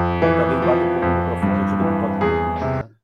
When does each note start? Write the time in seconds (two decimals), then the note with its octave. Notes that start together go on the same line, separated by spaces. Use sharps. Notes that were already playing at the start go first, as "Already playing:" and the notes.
Already playing: F2
0.22 E3
0.62 F3
1.02 F2
1.42 G2
1.81 E3
2.21 E2 G#4
2.62 C3